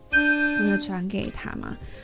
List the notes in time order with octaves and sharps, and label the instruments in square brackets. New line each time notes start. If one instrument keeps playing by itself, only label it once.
[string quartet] D4 [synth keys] G6 D#7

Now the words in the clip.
我就传给他嘛。